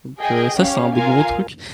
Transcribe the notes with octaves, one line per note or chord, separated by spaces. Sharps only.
G#4 D#5 G5
C#4 G4 C#5 F5
F4 A#4 F5 G#5